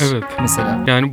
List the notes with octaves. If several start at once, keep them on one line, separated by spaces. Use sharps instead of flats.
C#4
F#2 D#3 G#5 A#5 D#6
D#1 F#3 A#3 C5 G5 F#6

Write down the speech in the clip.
Evet. Mesela. Yani